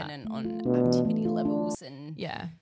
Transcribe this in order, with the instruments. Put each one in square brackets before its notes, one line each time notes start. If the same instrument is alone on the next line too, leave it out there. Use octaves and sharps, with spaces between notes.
[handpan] A3
F4
[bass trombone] B2 [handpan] D4
[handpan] E3
A3
F4
D4